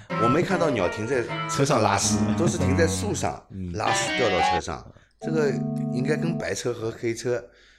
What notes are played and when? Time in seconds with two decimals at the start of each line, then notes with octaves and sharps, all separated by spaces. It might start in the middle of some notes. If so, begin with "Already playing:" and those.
0.10 E3 F#3 C4
0.49 C#3 G3
0.79 A3 A#4
1.28 A2 D#3 E4
2.01 D2 G#2
2.56 F#2
3.88 E4 F4 G4 D5 A5
4.08 D#4 C#5 F#5
4.38 G5 G#5 C#6
5.23 D3 A3 B3